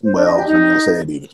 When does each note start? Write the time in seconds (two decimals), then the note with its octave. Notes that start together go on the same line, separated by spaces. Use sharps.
0.04 C5
0.15 D4
0.25 D#5
0.36 G4
0.46 D#4